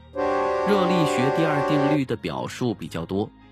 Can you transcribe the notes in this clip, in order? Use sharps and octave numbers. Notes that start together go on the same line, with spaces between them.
D4 F#4 G4 C5 C#5